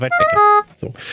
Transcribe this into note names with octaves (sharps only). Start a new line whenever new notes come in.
F5
D#5
E5
G#4